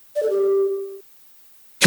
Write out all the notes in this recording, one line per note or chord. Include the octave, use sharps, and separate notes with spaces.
D5
A4
G4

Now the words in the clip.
Ich